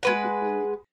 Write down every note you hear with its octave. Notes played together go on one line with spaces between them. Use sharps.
G#3 B4 F#5